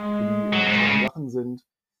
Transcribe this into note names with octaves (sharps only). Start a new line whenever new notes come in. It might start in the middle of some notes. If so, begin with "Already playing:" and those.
Already playing: G#3
F#3
G#2
A#2
C#3